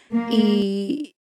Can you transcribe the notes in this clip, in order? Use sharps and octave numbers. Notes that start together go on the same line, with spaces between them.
A#3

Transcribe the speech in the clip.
Y,